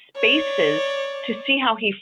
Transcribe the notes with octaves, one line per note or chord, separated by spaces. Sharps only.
C#5 D5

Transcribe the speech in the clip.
spaces to see how he